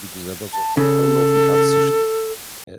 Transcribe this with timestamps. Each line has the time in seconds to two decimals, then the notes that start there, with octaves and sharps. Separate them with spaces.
0.53 A5
0.77 C#3 A4